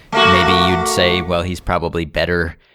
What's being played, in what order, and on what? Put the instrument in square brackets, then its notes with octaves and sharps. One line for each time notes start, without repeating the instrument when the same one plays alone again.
[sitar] A3 A#3 F#4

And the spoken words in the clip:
maybe you'd say, well, he's probably better